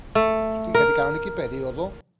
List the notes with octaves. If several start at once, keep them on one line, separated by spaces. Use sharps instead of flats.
A3
A#4